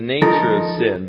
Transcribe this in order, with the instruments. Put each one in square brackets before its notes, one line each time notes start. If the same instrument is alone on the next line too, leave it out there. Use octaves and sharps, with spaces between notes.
[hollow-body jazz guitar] F3 D#4 A4 A#4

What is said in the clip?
nature of sin.